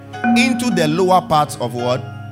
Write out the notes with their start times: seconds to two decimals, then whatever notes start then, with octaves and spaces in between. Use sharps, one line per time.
0.24 A#3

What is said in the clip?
Into the lower parts of what?